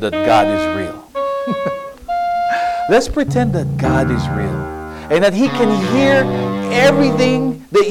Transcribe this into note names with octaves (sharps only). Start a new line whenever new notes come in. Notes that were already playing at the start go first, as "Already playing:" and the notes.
D#4
C#5
F5
C#3 E3 G3
D#2
C#3 B3
G2 B2
D#3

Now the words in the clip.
that God is real. let's pretend that God is real and that he can hear everything that